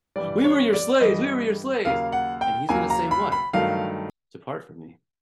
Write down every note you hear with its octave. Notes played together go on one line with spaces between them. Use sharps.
G2 E3 G3 D5
C#5
D5
G2 E3 G3 D#5
D#2 C#3 F#3 A#3 F5
F#5
G5
D#2 C#3 F#3 A#3 G#5
A#5
B5
B5
G2 D#3 F#3 A3 F5